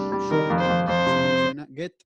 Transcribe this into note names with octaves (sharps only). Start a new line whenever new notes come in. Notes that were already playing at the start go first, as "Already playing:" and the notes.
Already playing: G3 D4
G3
D#3 A#4
F2
C5
F2
F2 C5
C3